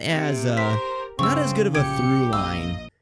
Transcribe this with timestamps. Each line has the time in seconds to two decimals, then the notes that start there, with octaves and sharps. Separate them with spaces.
0.13 C3
0.57 G4 A#4 C5 B6
1.19 G2 C#3 C4 C#6 E6
1.75 A#1 F#3 G4 G#6 C#7 D7
2.33 A#1 D#5 F5 E6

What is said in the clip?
as uh, not as good of a through line